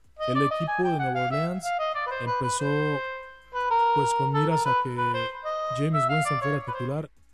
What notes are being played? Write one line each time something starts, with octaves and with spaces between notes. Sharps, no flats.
D#5
D5
D#5
G#5
G5
F#5
F5
E5
F5
D#5
D5
B4
C5
B4
B4
C5
B4
A#4
A4
A#4
B4
B4
C5
D#5
E5
F5
D5
C#5
B4
C5